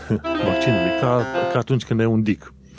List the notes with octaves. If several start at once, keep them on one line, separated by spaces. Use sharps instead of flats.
C3 E4
D#4
F3 E4
C3
F3
F2
C3
C3
F3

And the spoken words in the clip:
vaccinului, ca, ca atunci când ai un dig.